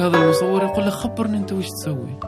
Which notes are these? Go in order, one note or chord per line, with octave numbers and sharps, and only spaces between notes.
A4 B4 C#5
D5 G5 A#5
C#4
F#4 A4
C5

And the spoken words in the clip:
هذا المصور يقول لك خبرني انت وش تسوي.